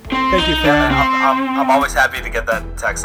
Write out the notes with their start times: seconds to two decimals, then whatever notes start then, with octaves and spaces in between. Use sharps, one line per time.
0.12 C4
0.38 D#4
0.64 D4
0.90 C4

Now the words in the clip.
thank you for yeah, that. Man, I'm, I'm, I'm always happy to get that text.